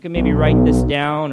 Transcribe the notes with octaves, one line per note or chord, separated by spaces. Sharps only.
B1